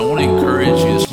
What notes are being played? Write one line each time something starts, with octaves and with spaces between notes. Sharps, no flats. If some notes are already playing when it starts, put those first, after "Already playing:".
Already playing: A4
F#2
C#4
E3
G3